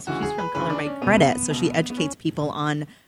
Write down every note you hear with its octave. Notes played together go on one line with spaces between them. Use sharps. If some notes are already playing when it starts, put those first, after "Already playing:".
D2 C#3 E3 F#4
G#4
B4
D2 C#3 E3 B4
D4
C#4
C#2 B2 B3
C#2 B2
B3
C#4